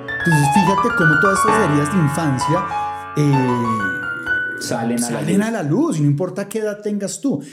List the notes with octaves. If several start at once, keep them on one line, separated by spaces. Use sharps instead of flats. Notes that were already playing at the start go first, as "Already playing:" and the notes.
Already playing: B2 A3 C#4
A6
G#6
A5
G#5
A5
B5
D6
F6
F#6
F6
D6
C#6
F#2 D3 F#3 A3 A5
B5
D6
G#5
B2 F#3 B3 A5
B5
C#6
F#6
F6
F#6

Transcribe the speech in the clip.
Entonces, fíjate cómo todas estas heridas de infancia eh, Salen a la salen luz. a la luz, y no importa qué edad tengas tú.